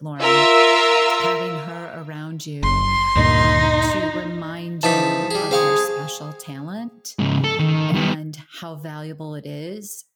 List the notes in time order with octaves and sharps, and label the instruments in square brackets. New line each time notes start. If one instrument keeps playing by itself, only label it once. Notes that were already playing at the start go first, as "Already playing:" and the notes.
[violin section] F4 A#4 E5 E6
[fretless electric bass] F#1 [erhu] C6
[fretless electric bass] D2 G2 A#2 [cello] D#4
[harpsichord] E3 F3 D#4 [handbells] A5 B6
[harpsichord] G3 G#4
[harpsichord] C4 F5 C#6 [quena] G#4
[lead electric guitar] G#2 C#3
A4
D#3
G3 B3